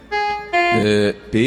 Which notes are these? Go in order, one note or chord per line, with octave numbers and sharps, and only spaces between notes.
G#4
F4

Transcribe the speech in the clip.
é,